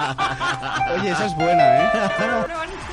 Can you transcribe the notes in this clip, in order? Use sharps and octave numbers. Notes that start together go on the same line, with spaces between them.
G5
G5
F5
E5
D5
D5
C5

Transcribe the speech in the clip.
Oye, esa es buena, ¿eh?